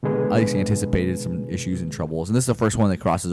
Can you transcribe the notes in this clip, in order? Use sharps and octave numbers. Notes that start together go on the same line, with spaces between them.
B2 D3 G#3 G#4 B4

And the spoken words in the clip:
I just anticipated some issues and troubles, and this is the first one that crosses